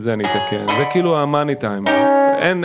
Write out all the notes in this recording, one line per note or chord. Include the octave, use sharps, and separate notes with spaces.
F#3 G#4
D3 D#5 B5
C#4 D#4 G4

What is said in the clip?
זה אני אתקן. זה כאילו המאני טיים אין